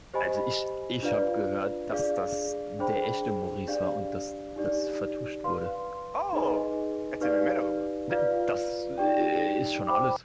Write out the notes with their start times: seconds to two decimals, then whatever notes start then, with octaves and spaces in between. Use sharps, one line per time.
0.14 G4 C5 D#5 G#5 B5
1.03 D4 F4 B4 D5 F5
1.91 D4 G#4 D5 F5
2.79 D4 G#4 C5 G5 B5
3.67 D4 G4 D5 F5
4.56 D#4 G4 D5
5.44 B4 F5 C6
6.33 D#4 G#4 B4 D#5 G#5
7.21 D#4 G4 B4 D5 F5
8.10 F4 B4 D5 F5
8.98 D#4 G4 D5 G5
9.87 C5 G5 B5 D6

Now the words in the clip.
also ich, ich habe gehört, dass das der echte Maurice war und dass das vertuscht wurde. Oh, erzähl mir mehr darüber. Das äh, ist schon alles,